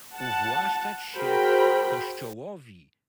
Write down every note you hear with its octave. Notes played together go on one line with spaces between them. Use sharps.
F#5 A5
F#4 G#4 A#4 C5 G5 B5